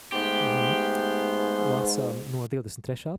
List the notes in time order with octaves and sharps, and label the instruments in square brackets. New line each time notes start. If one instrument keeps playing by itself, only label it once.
[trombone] G#2 [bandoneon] A3 B3 C6 [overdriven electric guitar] G4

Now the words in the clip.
Mm -hmm. Lasām no 23.